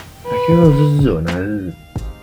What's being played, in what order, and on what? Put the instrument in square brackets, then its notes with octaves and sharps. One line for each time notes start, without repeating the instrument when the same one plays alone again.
[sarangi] B4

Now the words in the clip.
i q u 是日文还是